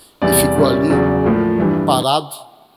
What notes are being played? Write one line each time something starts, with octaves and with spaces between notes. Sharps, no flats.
E2 C3 E3 G3 D5
A#2 G3 A#3 C#4 E4
E2 C#3 F#3 D5
A2 F3 A#3
G2 E3 G3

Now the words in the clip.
e ficou ali, parado.